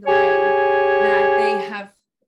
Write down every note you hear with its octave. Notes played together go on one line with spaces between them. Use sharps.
G4 G#4 C#5 G#5